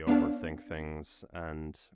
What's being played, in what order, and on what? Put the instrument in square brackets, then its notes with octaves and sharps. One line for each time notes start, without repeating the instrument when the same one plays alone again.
[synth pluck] B3 D4 C#5 F5